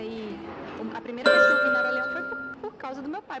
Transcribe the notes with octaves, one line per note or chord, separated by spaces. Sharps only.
C5 D5 F6